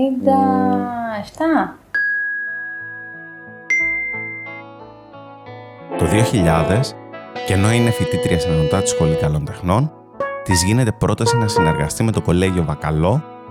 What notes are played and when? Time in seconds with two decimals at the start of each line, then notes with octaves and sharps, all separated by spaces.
0.21 G2
1.95 G#6
3.70 C7
5.90 F3 C4 C#4 E4 A4
6.33 G2 B2 D#3 F3 G#3 A3
7.36 B4 F#5
10.20 C#5
10.51 A#5
11.26 A#4
11.56 A#4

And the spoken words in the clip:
97. Το 2000, και ενώ είναι φοιτήτρια στην Ανωτάτη Σχολή Καλών Τεχνών, της γίνεται πρόταση να συνεργαστεί με το Κολέγιο Βακαλό